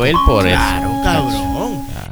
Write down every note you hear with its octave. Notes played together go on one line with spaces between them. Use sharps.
C#4 G#5 C6 C#6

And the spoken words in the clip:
ver por eso, Claro, cabrón. Claro.